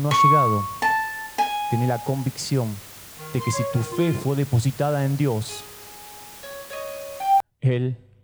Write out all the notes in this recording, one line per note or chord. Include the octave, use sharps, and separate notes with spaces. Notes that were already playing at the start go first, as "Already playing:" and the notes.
C#6
A5
G#5
D#3
C6
C#5
D#3
F4
G#4
C#5
C#5 D#5
G5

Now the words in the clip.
no ha llegado, ten la convicción de que si tu fe fue depositada en Dios, Él